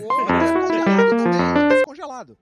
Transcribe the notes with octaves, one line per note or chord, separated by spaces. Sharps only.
C6
F2
E4
F#4
E4
G3
A#4
A#3
F3
F2
D4
C5